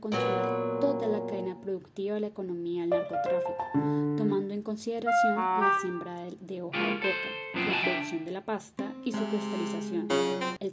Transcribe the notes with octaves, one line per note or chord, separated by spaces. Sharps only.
A#2 F#3 B3
D5
F5
C5
A5
A5
D3
F5
F#3
G4
G#3 A#3 C#4 F4 G4
A4 C5
F#2 A#2 F3 B3 C4
E4 F#4 D#5 F5 G#5 A5
D4 E5 G5
C4
C3 G#3 E5
C2 C#3 F#3 F4
C4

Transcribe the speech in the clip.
controlar toda la cadena productiva de la economía del narcotráfico, tomando en consideración la siembra de, hoja de coca, la producción de la pasta y su cristalización, el